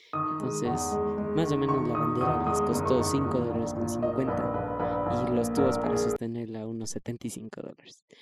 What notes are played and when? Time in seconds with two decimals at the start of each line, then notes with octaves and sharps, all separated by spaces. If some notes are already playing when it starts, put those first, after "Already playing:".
0.13 D#3 D#6
0.40 G#3
0.65 E2
0.91 G#3
1.17 G#3
1.43 D#3
1.69 D#3 C#6
1.95 D#3 D#6
2.21 E2 D#6
2.47 G#3 D#6
2.72 F#1
2.85 C#6
2.98 D#3
3.24 A#2
3.50 A#1
3.76 A#2
4.02 A#3 D#5
4.28 A#1 B4
4.54 A#1 B4
4.80 A#1 B4
5.06 A#1
5.31 A#3
5.57 A#1 A#4
5.83 A#3 G#4